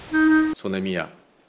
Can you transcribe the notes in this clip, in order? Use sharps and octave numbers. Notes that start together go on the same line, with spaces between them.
D#4
D#4